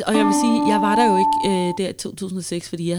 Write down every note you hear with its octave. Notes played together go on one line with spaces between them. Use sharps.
D4 A5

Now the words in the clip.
Og jeg vil sige, jeg var der jo ikke øh, der i 2006, fordi jeg